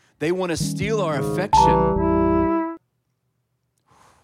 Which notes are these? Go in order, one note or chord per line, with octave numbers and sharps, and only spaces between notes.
D#3 G3 C#4
G#2 C#3
B1 C#3 E3 G3 A5 A#5
A1 F2 E3 E4